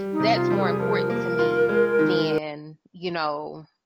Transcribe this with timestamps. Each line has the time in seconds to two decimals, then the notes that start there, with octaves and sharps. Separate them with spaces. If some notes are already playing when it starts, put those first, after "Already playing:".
Already playing: G3
0.12 D#4
0.20 C3
0.34 F4
0.50 G3
0.57 A#4
0.62 G#4
0.79 F3 A#4
1.10 A#3
1.39 F4
1.69 G#3
1.99 D#3